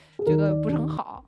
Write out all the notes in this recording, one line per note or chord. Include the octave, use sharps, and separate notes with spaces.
G#4
D#2 D#3 A#4
D5
D#2 D#3